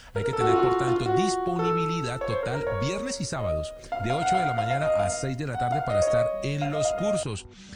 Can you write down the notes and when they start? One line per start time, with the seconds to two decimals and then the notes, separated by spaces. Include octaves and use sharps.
0.16 A#4
0.33 A4
0.40 F#4
0.48 F4
0.56 F#4
0.87 F4
1.06 F#4
1.59 A4
2.21 C#5
2.30 C5
2.43 A#4
2.55 A#4
2.67 C#5
3.39 D#5
3.92 F5
4.10 F5
4.22 F#5
4.35 F5
4.58 F5
4.71 F5
4.81 D#5
4.99 F5
5.54 F#5
5.72 F5
5.90 D#5
6.02 C#5
6.07 D#5
6.62 F5
6.73 D#5
6.85 F5
6.98 D#5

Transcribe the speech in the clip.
Hay que tener, por tanto, disponibilidad total viernes y sábados de 8 de la mañana a 6 de la tarde para estar en los cursos.